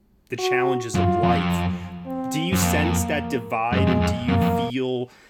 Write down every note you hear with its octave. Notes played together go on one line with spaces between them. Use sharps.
F#4
F#2 F4
F2
C4
F#2
F2 A#3
F#2 G#3
F2
F2
F#2 A#3
F2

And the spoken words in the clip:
the challenges of life. Do you sense that divide and do you feel